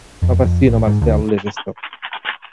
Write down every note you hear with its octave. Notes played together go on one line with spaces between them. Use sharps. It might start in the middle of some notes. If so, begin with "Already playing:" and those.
F2
F2
A1
G#2
D2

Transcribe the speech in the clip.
a vacina, Marcelo Legestão?